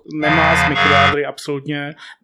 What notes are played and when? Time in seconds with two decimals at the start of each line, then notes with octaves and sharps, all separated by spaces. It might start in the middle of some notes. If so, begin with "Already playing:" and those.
0.22 E2 C#3 F3 F5
0.74 F#2 C#3 F#3 G#4 F5 C#6